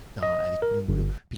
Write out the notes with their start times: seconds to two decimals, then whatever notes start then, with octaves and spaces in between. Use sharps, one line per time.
0.23 D#5
0.62 A#4
0.88 G1